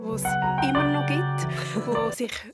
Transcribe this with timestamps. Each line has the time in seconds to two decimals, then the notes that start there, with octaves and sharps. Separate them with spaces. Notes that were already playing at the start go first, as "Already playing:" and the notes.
Already playing: F#3 B3 F#4 B4
0.09 C#3
0.25 F#5
0.42 G3 C#4 F#4 A#5
0.58 G5
0.74 C#3 D5
1.08 G3 C#4 F#4
1.41 E3
1.74 B3 E4 B4
1.95 D5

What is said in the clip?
wo es immer noch gibt, wo sich